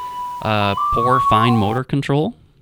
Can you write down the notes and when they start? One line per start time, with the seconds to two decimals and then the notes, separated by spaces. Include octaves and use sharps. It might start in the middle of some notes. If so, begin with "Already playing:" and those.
Already playing: B5
0.40 A#5
0.59 B5
0.77 D6
0.97 C#6
1.10 C#6
1.25 C#6
1.39 C6
1.47 F#5
1.53 G5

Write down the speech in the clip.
Uh, poor fine motor control